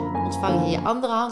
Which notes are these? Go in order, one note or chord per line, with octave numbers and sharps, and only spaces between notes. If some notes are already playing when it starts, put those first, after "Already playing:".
Already playing: F#2 D3 F3 A#3 A#5 B5
F#2 G#5
D3 F3 A#3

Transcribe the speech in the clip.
ontvang je in je andere hand.